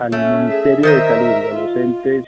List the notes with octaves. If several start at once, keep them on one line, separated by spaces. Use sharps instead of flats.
A3 C#4
G#4 E5
D#3 A#4 C5 D#5 E5
F4